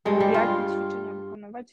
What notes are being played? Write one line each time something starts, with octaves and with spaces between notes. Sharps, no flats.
G2 G3 G#3
G3
F4